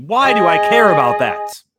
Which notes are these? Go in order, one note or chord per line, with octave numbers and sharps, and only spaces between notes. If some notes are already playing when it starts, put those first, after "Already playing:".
G#4 D#5